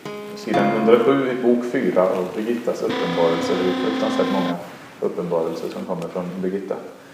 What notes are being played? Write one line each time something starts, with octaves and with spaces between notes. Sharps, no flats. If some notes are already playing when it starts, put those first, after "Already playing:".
G#3
C#3 F4
C4 B4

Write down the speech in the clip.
sidan 107 i bok 4 av Birgittas uppenbarelser. Det är fruktansvärt många uppenbarelser som kommer från Birgitta.